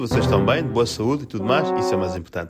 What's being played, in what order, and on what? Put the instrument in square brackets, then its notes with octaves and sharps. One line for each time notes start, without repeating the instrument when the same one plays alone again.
[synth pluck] E2 C3
[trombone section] F#3 C4